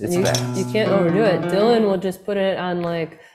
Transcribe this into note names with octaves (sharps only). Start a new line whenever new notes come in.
C3
B2
F#3
F3
D#3
E3
F3
G#3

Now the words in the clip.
It's you, fast. you can't overdo it Dillon will just put it on like